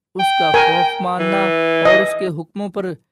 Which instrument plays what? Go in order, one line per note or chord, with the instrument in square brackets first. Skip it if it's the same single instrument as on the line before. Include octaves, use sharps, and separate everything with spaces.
[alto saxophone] G5
[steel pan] A#4 G#5
[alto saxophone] E3
[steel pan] D#5